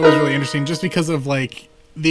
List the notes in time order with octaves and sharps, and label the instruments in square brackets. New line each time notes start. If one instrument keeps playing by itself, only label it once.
[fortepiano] D#4 A#4 B4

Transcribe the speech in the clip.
was really interesting just because of like the